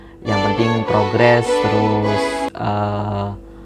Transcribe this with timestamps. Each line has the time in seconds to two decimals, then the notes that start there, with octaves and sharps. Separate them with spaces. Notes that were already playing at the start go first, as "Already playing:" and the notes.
0.26 B3 D4 A4 D5
0.57 C#5
0.86 B3 F#4 A4 B4
1.16 A4
1.44 B3 D4 A4 B4
2.04 C#4 E4 G#4 B4